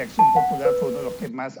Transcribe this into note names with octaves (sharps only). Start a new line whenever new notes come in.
A5
F#5
B4